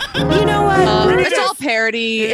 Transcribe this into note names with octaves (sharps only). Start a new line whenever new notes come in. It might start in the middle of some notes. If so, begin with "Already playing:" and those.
D#2 C#3 F3
D#4
F4
F4
D#2 C#3 F3 F#4
F#4
F#4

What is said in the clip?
you know what? uh, We're it's just- all parody Yeah.